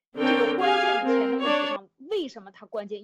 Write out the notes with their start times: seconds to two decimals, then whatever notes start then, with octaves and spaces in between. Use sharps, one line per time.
0.17 D3 C4 A4 A#4 C#5 G5
0.59 G4 G#4 F5 G#5
1.04 C4 A#4
1.40 D4 C#5